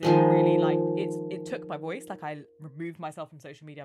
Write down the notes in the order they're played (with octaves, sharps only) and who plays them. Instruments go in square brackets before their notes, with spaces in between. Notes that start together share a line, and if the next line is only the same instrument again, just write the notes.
[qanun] D#3 F3 G#3